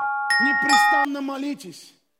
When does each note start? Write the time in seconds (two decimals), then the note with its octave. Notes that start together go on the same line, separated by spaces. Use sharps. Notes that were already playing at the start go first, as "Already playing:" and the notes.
Already playing: G#5 C#6 F6
0.30 A#6
0.69 G#5 D#6 A#6